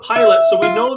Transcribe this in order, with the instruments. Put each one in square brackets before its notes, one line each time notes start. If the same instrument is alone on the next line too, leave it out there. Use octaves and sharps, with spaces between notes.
[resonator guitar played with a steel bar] E5
F4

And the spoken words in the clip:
Pilate, so we know